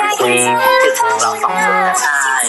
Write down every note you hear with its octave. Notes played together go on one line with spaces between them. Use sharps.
B2
C5
A2
F#3